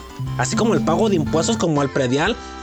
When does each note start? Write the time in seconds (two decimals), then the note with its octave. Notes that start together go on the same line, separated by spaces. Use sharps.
0.19 C3
0.53 A3
0.85 G2
1.18 G2